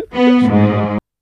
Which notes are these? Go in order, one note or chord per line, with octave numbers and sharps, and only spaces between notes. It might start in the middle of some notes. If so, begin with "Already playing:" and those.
B3
G#2